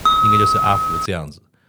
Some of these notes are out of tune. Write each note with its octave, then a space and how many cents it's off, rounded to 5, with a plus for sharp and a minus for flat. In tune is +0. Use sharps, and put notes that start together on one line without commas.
D#6 +45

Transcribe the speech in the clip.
应该就是阿福这样子，